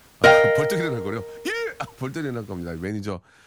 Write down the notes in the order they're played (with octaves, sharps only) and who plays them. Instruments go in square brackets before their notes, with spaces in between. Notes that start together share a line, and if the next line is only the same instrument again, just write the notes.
[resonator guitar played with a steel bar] A#4 D#5 F5 G5